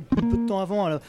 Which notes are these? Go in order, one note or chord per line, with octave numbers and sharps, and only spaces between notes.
C4
G#3
A#3